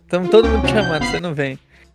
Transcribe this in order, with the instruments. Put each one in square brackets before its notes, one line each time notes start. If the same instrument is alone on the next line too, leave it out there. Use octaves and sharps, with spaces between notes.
[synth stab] F4
C#2 C4 C#4 G5 D6
C3 F3 G#3 C#4 D4 F#4
G6
G1 B3 F5 B5 C7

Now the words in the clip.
Tamo todo mundo te chamando, você não vem.